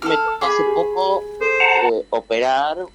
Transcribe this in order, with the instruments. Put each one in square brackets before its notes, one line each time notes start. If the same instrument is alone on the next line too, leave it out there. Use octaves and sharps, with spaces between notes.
[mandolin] A4 F6
[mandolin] G#4 B5 [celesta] D6
[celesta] G4
[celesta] A4 [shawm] C5
[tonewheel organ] F#5 A5 A#5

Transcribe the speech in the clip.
me tocó hace poco eh, operar